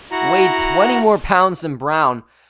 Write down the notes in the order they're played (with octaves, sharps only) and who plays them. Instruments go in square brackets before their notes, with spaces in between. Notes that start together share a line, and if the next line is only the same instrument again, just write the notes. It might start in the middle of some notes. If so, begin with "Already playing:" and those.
[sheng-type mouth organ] E4 F#4 F#5 A#5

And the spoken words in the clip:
weighed 20 more pounds than Brown,